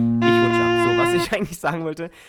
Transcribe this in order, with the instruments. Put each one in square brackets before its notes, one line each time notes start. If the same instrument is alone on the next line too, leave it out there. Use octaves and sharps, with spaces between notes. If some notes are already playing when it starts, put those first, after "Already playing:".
Already playing: [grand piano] A#2
[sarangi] F4
F4